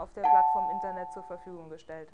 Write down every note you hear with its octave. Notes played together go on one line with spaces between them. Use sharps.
F#5 A5